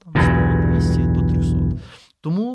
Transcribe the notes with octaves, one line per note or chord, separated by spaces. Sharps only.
B1 E2 G2 A#2